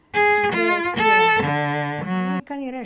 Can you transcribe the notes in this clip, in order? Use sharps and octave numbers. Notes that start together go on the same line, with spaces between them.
G#4
F4
A4
D3
F#3